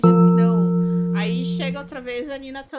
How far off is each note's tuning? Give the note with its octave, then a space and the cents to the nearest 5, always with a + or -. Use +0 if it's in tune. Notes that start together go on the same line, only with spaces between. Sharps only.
F3 +0 A#4 -30 E6 +0